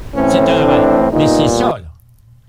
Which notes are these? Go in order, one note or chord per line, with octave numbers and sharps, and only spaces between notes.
A2 E3 A3 C4 C#4
D4
A#2 G3 B3 D#4